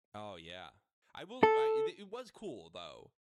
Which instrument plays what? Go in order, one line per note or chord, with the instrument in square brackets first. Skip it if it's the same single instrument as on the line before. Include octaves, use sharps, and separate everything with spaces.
[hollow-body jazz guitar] A4